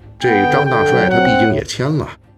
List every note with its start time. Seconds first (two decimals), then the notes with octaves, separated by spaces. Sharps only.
0.22 B3 G5
0.44 D3
0.66 D3 G5
0.88 F#3
1.10 C4 F#5
1.32 A2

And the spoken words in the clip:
这张大帅他毕竟也签了。